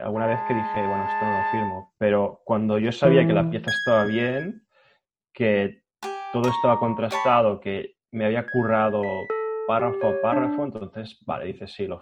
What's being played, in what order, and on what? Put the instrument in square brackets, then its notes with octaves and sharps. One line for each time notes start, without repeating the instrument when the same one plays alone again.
[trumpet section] G#3 A5
[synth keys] E3
G#6
[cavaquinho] G4 G#5
A#5 C#6
G4 C#5 A5 B5
[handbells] G#6
B6
A4
G4
C#5
D4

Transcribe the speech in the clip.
Alguna vez que dije, bueno, esto no lo firmo. Pero cuando yo sabía que la pieza estaba bien, que todo estaba contrastado, que me había currado párrafo a párrafo, entonces, vale, dices, sí, lo